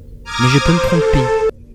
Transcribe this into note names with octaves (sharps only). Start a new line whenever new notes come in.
A#5 D6 D#6 F6 G#6 A#6
C5
A4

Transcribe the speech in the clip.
mais je peux me tromper.